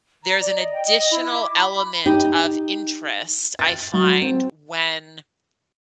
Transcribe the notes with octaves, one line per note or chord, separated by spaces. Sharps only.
A#5
D5
D#5
G5
D#5
E4
E5
D6
B5
B5
D#4 G4
A6
F#3
C4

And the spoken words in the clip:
there's an additional element of interest i find when